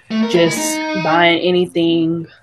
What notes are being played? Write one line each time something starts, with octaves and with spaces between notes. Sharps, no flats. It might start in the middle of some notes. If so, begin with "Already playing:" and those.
A3
A#4
E4
G#3
D#4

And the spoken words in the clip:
just buying anything